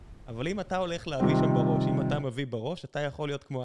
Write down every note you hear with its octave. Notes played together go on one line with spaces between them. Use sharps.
C3 D#3 F3 G3 C4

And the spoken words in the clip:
אבל אם אתה הולך להביא שם בראש, אם אתה מביא בראש, אתה יכול להיות כמו